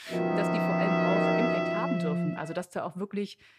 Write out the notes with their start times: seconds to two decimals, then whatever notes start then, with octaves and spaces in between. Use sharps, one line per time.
0.10 F#2 B2 D#3 F3 E5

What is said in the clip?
und dass die vor allem auch Impact haben dürfen. Also dass da auch wirklich